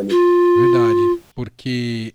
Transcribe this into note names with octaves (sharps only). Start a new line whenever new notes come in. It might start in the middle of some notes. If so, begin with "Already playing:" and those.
F4